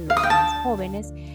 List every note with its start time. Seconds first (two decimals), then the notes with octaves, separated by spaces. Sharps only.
0.10 F5
0.17 D#6
0.23 G5
0.30 A5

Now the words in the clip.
los más jóvenes,